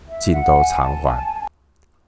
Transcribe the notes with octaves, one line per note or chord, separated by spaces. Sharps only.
E5
F#5
G#5
A5
G#5
A5
G#5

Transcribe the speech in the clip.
尽都偿还。